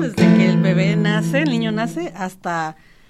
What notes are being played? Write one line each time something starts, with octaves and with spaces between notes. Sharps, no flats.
E3 F3 A3